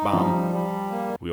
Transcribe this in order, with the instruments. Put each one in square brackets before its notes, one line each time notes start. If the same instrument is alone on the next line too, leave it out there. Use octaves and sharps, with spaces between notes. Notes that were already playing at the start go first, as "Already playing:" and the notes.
Already playing: [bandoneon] D#4
[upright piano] F3 [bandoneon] G3
[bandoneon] G3
A#3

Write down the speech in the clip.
bomb, we